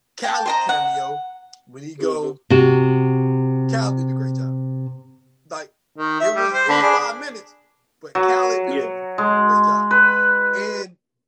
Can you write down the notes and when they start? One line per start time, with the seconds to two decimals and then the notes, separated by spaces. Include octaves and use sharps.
0.24 G5 A5
0.46 C5 D#5 A#5
0.69 F#5
2.50 C3 F#4
5.97 D#3
6.20 E5
6.36 G3
6.53 C5
6.69 D3 A4 B5
6.82 D4 G#4
8.15 F#3
9.18 G#3
9.91 B4